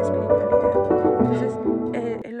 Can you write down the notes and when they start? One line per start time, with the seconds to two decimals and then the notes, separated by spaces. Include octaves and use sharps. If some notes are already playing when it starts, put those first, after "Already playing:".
Already playing: G2 F#3 A3 A4 B4 C#5 D5 E5
0.30 B4 D5
0.52 B4 D5
0.63 B4 D5
0.75 G4 B4
0.90 F#4 A4
1.04 F#4 A4
1.20 B2 A3
1.65 E4 G4